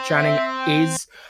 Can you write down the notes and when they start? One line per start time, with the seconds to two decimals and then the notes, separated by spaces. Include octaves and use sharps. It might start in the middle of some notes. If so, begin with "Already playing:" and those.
Already playing: C4
0.14 E5
0.60 G5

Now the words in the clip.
Channing is,